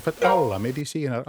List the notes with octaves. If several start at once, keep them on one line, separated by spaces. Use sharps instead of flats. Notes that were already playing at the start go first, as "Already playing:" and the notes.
A#4 C5 F5 A#5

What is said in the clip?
För att alla mediciner,